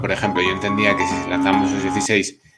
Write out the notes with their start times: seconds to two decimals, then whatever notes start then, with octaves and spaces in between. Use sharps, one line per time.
0.24 C#3 G#5
0.36 B5
0.46 C#2 C#6
0.68 C#3 C#6
0.78 C#6
0.88 C#2 C#6
1.00 A5
1.11 C#2
1.32 C#3
1.53 C#2 G#5
1.74 C#3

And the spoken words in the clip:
Por ejemplo, yo entendía que si lanzamos los 16,